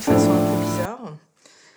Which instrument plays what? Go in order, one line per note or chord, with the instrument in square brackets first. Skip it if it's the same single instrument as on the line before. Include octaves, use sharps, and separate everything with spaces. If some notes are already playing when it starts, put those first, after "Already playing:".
[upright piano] A2 F3 A3 D4